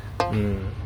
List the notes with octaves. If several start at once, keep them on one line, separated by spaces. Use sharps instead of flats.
F3